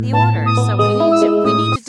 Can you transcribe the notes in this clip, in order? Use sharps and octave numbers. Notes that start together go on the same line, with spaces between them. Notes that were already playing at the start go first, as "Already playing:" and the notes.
Already playing: A2
B3 A5
A2
D#6
B3
G#3 D#6
E4
E6
G#3
A2 D#6